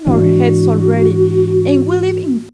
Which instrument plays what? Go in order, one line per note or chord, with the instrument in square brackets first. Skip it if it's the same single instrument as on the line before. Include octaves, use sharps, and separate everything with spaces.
[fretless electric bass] G#2 E3 D4 [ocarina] F#4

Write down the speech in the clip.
in our heads already and we live in